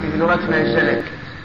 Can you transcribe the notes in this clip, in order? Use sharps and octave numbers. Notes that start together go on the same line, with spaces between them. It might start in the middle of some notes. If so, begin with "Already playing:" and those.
Already playing: G3
G#3
A3
A#2 G3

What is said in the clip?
في لغتنا الزلق